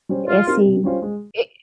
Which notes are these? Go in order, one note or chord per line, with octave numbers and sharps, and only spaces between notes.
G3 C#4 G4 C5
G#3 F4
C4 D#4 G4 A#4
C3
G3 C#4 F4 C5
G#3